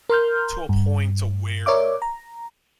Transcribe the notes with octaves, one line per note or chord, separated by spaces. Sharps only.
A#4 C6 F6 G6
G2
A#4 C#5 D5 E5 D6
A#5